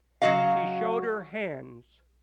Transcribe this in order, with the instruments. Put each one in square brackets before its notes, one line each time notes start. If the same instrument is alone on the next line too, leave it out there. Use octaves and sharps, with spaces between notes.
[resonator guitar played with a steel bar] C#3 F#3 G#3 F#4 D#5 F5